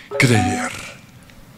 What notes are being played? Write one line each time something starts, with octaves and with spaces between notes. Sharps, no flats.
G#4 C#5
B3 F#5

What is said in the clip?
creer.